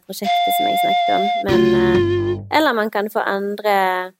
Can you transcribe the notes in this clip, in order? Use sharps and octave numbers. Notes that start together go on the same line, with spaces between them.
F5
D2 C#3 F4
G1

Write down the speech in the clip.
prosjektet som jeg snakket om. Men, eller man kan få andre